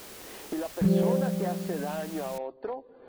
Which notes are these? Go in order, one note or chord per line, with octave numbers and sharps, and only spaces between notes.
F3 G3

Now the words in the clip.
Y la persona que hace daño a otro